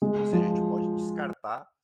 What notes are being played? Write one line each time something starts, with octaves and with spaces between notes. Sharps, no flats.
G#3
F3